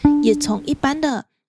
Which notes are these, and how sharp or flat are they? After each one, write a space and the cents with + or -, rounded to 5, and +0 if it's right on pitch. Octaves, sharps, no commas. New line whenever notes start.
D4 -5